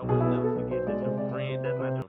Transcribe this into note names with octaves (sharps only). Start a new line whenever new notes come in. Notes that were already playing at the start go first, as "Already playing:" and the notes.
Already playing: B1
B2 G#4
E4
B3
G#4
B3 A4
B1 B4
B2 C5
G#3 D5
C3 C5
C3 D5
C3 D5
C3 C5
C3 B4
C3 C5